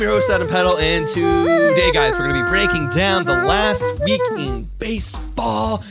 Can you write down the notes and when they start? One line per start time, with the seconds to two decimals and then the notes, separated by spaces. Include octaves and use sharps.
0.08 C5
0.27 B4
0.46 A4
1.20 G4
1.46 E5
1.58 D5
1.70 C5
1.83 B4
1.94 A4
2.13 F4
3.07 F4
3.25 F4
3.43 G4
3.63 B4
3.80 B4
4.00 D5
4.08 C5
4.18 B4
4.28 A4
4.36 F4
4.46 G4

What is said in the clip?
your host, Adam Peddle. And today, guys, we're going to be breaking down the last week in baseball